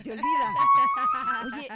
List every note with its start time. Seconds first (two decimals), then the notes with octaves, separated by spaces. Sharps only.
0.23 B5
0.59 C#6
0.94 D#6
1.12 E6
1.31 G6